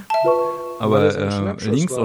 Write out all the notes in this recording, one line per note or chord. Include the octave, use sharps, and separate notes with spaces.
E5 A5
F4 B4 C#6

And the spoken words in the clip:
Aber äh, links war.